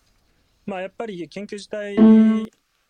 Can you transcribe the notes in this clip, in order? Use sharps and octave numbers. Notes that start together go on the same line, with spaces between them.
A3